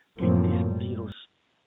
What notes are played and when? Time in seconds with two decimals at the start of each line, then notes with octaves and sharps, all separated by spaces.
0.19 F#2 A2 F3 A#3 C4
0.66 G3